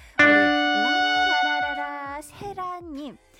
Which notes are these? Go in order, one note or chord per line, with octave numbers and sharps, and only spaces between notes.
D4 F#5